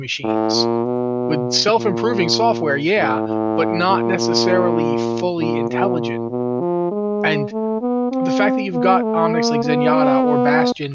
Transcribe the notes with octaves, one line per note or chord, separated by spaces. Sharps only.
A2
A#2
B2
A#2
A2
A2
A#2
A#2
A#2
B2
A#2
B2
F3
G#3
A3
B3
C4
B3
A3
A#3
B3
C4
B3